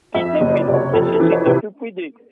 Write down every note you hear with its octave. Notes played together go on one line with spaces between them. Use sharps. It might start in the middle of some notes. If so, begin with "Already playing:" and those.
F2 E5
D#5
F#1
D5
C3 D5
C#5
F2 A4
A4
E3
C#5
C3 B4